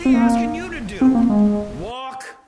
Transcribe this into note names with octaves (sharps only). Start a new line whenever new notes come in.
C4
A#3
C4
A#3
G#3